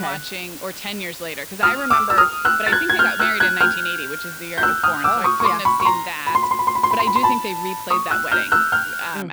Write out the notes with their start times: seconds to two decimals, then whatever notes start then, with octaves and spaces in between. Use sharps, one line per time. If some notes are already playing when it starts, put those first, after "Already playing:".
Already playing: F#6
1.63 D#6 F6
1.90 D6 E6
2.10 E6
2.18 D#6 F6
2.45 E6 F#6
2.66 A6
2.72 F#6 G#6
2.90 G#6
2.99 F6 G6
3.20 E6 F#6
3.40 F#6 G#6
3.61 F6 G6
4.58 G6
4.63 E6 F#6
4.83 D#6 F6
5.04 D6 E6
5.24 C#6 D#6
5.40 C#6
5.45 C6 D6
5.65 B5 C#6
5.80 C#6
5.85 A#5 C6
6.27 B5
6.35 C6
6.43 B5
6.51 C6
6.59 B5
6.67 C6
6.75 B5
6.83 C6
6.91 B5
6.99 C6
7.07 B5
7.16 C6
7.23 A5 B5
7.90 C#6 D#6
8.10 E6 F#6
8.31 F6 G6
8.52 E6 F#6
8.72 F6 G6